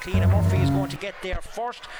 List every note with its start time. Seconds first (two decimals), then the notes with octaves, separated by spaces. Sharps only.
0.14 F#2
0.24 F#2
0.35 E2
0.45 F#2
0.56 C#3